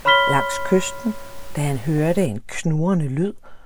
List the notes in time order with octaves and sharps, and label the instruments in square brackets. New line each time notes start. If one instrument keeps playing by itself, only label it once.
[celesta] C#5 B5 C6 F6 B6 G7